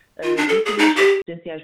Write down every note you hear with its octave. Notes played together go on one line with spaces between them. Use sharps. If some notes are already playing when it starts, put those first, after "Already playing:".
F4
D4
A4
G#4
D#4
G4